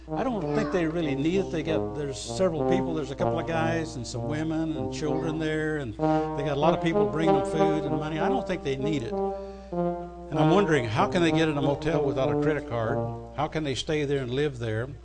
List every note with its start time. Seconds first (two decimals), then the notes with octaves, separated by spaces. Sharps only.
0.09 D#3
0.39 D3
1.02 C3
1.34 C3
1.65 G#2
2.26 A#2
2.57 C3
3.19 A#2
3.50 A#2
4.13 A#2
4.75 C3
5.06 C3
5.99 D#3
6.62 F3
6.93 G#3
7.24 G3
7.55 G3
7.86 D#3
8.17 G3
8.79 G#3
9.10 G3
9.72 F3
10.35 D#3
10.96 C3
11.28 D#3
11.59 D#3
11.90 D3
12.21 D3
12.84 A#2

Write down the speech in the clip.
I don't think they really need it. They get there's several people. There's a couple of guys and some women and children there, and they got a lot of people bringing them food and money. I don't think they need it. And I'm wondering how can they get in a motel without a credit card? How can they stay there and live there?